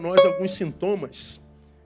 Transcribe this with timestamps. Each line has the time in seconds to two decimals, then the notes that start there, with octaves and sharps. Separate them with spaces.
0.17 C#5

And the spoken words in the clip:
nós alguns sintomas